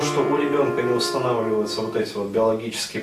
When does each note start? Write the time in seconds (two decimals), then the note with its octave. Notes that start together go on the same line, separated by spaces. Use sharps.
0.01 D3 G#3 F4